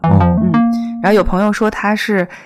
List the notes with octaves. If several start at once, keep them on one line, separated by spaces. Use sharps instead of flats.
E3
F3
A3
A#3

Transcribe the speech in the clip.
哦，嗯，然后有朋友说他是